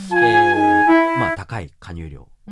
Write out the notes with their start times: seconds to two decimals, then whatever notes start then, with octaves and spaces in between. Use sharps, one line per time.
0.11 F4 G#5
0.53 D#4 G#4 G#5
0.87 E4